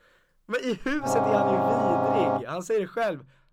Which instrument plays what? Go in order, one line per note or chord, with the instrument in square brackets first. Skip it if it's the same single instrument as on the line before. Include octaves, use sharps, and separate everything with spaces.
[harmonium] G#2 C3 C#4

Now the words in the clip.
Men i huset är han ju vidrig. Han säger det själv.